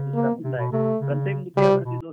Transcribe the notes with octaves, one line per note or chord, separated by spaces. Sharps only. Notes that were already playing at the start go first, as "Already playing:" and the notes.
Already playing: C#3
A#3
C3
B2
C3 A3
C#3
C#3 G3
C3
B2